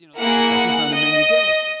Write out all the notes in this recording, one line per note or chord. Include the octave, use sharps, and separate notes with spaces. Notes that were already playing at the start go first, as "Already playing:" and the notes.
A#3 E4 G#4 F#5
D#5